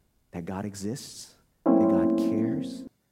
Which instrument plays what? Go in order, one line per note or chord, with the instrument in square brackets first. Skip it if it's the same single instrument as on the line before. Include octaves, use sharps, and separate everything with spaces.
[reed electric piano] F#3 A3 A#3 C4 C#4 E4